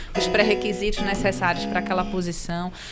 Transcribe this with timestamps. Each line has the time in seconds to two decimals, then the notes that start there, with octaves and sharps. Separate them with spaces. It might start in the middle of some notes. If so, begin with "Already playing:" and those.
0.15 F3 F#3 D#4 E4 B4
0.40 B2 F#3 B4
0.97 B1 G#4 D5
1.53 C#2 C#3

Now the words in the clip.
os pré-requisitos necessários para aquela posição.